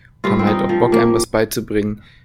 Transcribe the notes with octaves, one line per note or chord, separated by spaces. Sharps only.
G2 F4
C4
D#4
F3
A#3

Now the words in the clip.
und haben halt auch Bock, einem was beizubringen.